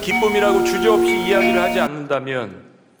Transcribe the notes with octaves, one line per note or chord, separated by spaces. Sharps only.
A#3 F#5
F4
F4
A#3
D#5
A#3 F5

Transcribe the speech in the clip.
기쁨이라고 주저없이 이야기를 하지 않는다면,